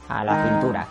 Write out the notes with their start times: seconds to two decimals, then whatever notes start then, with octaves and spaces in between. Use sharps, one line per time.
0.27 D#3 G#3 C4 D#4 A#4